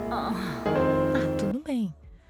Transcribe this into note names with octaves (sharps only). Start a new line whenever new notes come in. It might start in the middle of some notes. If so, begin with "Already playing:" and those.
Already playing: C2 A#2 G#3 G#4
F2 D#3 G#3 G#4
C4 C5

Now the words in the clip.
Ah. Ah, tudo bem.